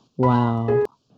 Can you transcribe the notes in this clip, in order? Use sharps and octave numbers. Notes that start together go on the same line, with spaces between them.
B5
G#4